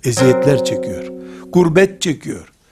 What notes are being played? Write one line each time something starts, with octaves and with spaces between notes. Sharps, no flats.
F#3 C4 A#4